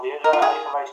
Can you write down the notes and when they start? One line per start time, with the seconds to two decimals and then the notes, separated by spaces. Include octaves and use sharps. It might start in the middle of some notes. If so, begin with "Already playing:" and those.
0.24 A#4
0.33 F4
0.42 G#4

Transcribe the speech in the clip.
weer eigenwijs